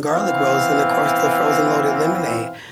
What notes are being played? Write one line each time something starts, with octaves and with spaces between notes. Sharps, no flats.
E3 B3 C4 F5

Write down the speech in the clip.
garlic rolls, and of course the frozen loaded lemonade.